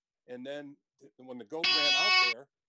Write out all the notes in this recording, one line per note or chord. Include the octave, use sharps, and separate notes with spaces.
F#4